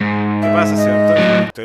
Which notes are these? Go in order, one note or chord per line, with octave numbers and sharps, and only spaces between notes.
G#2
E5
D#5
A2 F#3